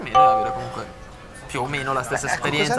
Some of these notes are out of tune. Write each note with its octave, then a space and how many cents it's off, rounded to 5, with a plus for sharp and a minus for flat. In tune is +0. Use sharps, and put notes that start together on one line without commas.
C5 +0 G5 -35 D6 +0